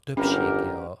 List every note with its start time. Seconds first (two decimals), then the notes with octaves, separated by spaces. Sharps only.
0.17 G1 C#4 G4 A#4